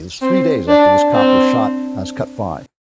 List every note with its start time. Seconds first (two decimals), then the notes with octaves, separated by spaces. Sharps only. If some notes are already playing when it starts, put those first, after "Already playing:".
0.22 C4
0.68 D4
1.12 C4